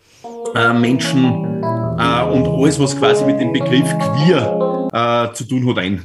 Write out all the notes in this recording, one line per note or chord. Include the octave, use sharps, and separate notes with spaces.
A#3
A#3
A#3
E3
C#4
G3
A#2
E4
E2
C#3
G#3
E2
C#3
C#4
G#3
C#3
E3
C#4
G#3
C#4
F3
G#3
C4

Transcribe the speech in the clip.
äh, Menschen äh, und alles, was quasi mit dem Begriff queer äh, zu tun hat, ein.